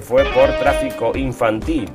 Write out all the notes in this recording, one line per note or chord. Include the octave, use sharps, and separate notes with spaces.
D5
G#4
F#4
D#4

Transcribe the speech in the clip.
fue por tráfico infantil.